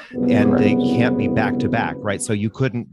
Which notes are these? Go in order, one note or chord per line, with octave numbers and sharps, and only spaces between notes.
F#1 C2 C#3 F3 B3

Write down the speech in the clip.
And Correct. they can't be back to back, right? So you couldn't